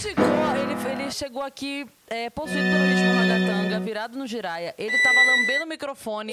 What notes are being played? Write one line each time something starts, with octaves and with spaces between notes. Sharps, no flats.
B1 G#2 F3 G#3 B3
F#3 B3 D#5 A6
B6